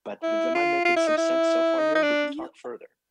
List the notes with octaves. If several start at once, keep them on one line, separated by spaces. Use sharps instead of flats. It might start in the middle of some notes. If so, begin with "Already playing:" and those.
E4
F4
F4
E4
D#4
E4
D#4
D#4
D4